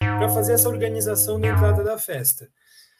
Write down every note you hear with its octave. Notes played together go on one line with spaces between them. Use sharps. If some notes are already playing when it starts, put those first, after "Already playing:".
G#2
F#2
G#2
F#2